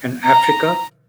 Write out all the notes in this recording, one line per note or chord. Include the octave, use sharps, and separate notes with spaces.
A#5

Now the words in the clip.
and Africa